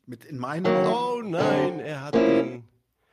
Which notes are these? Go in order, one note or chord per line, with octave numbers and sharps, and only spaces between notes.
D#3 F#3 A#3
F#2 D3 G3 C4
F3 A#3 C#4 E4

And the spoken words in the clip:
Mit in meinen Augen. Oh nein, er hat den,